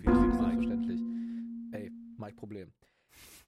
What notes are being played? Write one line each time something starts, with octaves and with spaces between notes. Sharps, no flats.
A#3 B3 F4